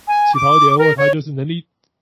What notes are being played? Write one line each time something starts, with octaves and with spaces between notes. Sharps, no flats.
G#5
D6
A#4
C#5